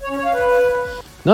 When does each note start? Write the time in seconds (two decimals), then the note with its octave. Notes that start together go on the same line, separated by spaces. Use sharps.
0.02 C#5
0.10 C#4
0.17 C#5
0.25 F5
0.33 B4